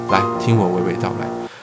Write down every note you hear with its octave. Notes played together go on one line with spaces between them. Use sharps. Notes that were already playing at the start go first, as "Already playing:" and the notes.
Already playing: A#1 A#2
C6
A#3 D#6
A#1
A#1
A#2
A#3
A#1